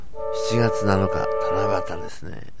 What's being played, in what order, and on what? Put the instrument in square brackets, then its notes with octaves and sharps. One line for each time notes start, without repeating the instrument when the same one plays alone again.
[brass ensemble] A4 C#5 D5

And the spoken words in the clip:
7月7日七夕ですね。